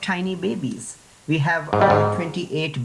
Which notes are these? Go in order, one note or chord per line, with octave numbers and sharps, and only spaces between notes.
G#2
G3
G#2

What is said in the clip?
tiny babies. We have a 28